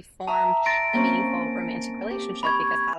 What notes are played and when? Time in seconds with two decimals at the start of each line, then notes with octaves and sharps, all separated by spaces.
0.27 E5 A5 A#5 D#6
0.66 C6 A6 A#6 D7
0.93 A#3 C4 C#4
2.11 G4
2.43 B5 C#6 G#6